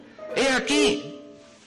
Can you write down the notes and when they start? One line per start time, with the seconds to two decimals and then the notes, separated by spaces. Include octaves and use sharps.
0.19 D#5
0.29 B4 C5 D5
0.42 A#4
0.56 A4
0.69 G#4 D5 E5